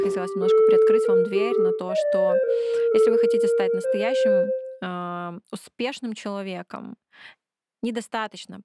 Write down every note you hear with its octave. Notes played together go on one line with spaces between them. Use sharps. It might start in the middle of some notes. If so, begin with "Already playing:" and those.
Already playing: G4
A4
A#4
G4
A4
D#5
D5
C5
A#4
A#4
A4
A#4
C5
C5